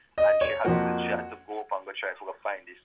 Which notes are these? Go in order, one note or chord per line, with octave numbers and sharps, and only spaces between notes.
D#5
C#5
F2 F3 A#3 F#4